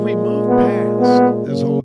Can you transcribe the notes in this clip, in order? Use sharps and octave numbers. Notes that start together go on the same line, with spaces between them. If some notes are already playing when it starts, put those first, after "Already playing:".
Already playing: A#2 G#3
B3
B3
C#3 F#3 A#3